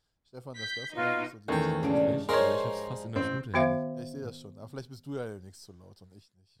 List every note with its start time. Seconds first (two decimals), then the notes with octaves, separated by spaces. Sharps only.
0.56 G6 B6
0.94 B2 D#4 F4 B4
1.48 A1 E2 D#3 G5
1.83 G#2 C#3 G3 D4
2.29 F3 D#4 G#4 A#4 C#5 C6
3.16 A1 C4
3.54 D#3 B3 F#4 C5 E5 F5